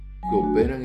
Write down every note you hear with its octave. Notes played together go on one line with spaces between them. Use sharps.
F#3 G#5
A3 D4 F#4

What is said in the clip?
que operan